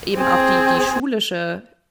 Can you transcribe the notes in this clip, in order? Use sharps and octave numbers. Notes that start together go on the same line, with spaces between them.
C4 G#4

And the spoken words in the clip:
eben auch die, die schulische